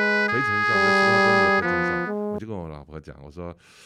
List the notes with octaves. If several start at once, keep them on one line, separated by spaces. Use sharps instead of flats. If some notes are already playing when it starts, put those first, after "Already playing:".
Already playing: G#3 B4
G#4
G3
F3 B3
G#3